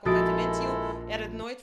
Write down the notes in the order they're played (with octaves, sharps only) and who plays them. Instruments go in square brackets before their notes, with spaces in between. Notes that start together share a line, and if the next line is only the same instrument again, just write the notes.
[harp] A#1 A6 D7 [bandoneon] G#3 E4 A4 [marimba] F#4 D#6